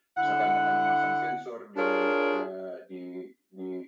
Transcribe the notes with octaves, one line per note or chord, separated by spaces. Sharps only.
D3 E4 F#5
D4 F4 G#4 A#4 C#5